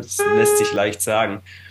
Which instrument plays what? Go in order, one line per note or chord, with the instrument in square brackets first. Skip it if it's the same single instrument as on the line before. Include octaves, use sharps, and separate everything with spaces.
[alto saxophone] G#4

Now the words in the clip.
Das lässt sich leicht sagen.